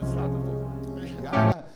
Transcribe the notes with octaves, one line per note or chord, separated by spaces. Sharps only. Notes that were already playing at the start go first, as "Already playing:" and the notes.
Already playing: C2 C3 F3 G#3 C#4
A2 F3 A3 C#4 G4